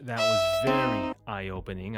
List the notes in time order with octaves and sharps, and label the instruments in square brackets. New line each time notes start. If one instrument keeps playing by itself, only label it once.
[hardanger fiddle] E5
[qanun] C4 [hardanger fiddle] D#4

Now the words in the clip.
That was very eye opening.